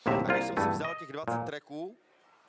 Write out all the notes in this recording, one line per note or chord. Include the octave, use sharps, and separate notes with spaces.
A#1 D#2 A2 C3 E5 A#5
C2 A#3 F4
E2 G2 A3 G#5
D#5
A#2